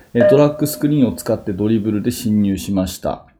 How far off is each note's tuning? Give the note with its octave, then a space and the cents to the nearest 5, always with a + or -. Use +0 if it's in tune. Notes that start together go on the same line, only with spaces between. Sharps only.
D#5 -45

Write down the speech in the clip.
ドラッグスクリーンを使ってドリブルで侵入しました。